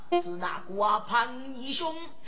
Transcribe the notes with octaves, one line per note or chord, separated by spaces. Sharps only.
F4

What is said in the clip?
是那瓜胖义兄，